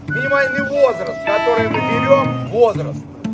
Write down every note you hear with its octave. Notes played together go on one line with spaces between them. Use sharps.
F#6
E5
E4 A5
B2 D#3 C4 D#4 D#5 A#5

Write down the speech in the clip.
Минимальный возраст, который мы берем, возраст,